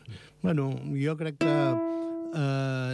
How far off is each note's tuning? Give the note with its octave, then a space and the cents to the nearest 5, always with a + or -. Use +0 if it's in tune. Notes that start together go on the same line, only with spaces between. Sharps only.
E4 +10